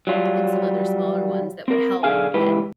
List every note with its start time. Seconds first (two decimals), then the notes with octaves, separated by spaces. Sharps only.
0.07 F#3 G3 F4
1.68 C4 A#4
2.03 B1 A#2 D3 G#4 F5 G#5
2.34 C#2 G#2 E3 G4 B4